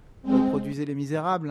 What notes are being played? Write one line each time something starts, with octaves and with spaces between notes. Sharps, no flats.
G#3 C4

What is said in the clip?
euh, produisaient Les Misérables.